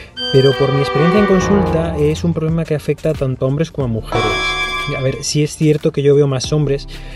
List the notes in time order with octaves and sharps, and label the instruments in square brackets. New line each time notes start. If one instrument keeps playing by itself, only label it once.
[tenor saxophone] B3 [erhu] G6
[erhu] G4
[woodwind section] F#4
[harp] G#1 F2
[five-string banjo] E4 F#4 [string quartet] C6 D6 G#6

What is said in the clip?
Pero por mi experiencia en consulta es un problema que afecta tanto a hombres como a mujeres. A ver, sí es cierto que yo veo más hombres